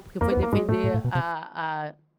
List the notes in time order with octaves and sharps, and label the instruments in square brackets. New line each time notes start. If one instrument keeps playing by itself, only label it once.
[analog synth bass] F2 [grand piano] A#3
[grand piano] B3
[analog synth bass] E2
[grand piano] A#3
[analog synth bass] G#2 [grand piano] G#3
[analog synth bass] A2 [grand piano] A3
[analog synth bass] A2
A2
B2
C3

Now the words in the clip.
Porque foi defender a, a